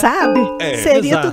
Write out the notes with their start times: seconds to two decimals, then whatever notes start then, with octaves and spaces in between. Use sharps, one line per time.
0.21 D4 A4 C5 A5
0.35 B5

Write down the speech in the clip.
sabe, é. seria Exato.